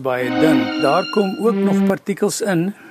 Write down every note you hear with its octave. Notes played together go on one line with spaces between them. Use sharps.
C4 D#4 F#5
F6
G3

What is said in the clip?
baie dun. Daar kom ook nog partikels in